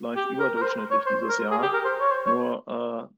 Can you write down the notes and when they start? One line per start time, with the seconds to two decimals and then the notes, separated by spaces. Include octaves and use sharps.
0.16 G4
0.39 A#4
0.56 A#4
0.62 C5
0.91 C#5
1.06 C5
1.29 A#4
1.51 G#4
1.62 G4
1.73 A#4
1.85 C5
2.00 C#5
2.11 C5
2.26 C#5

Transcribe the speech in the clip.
leicht überdurchschnittlich dieses Jahr. Nur